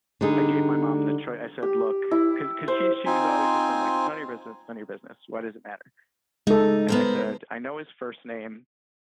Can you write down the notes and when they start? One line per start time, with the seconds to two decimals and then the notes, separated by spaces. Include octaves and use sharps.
0.21 D3 G3 D#4 G#4
1.63 G4
2.11 E4
2.68 C5
3.06 C4 D#4 F4 C5 G#5
6.47 G#3 D#4 A4
6.88 B3 A#4 C5